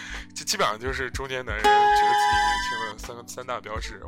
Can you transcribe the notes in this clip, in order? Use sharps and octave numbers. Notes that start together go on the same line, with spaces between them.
G#4 G#5 B5 G6 A6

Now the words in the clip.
这基本上就是中年男人觉得自己年轻的三个三大标志。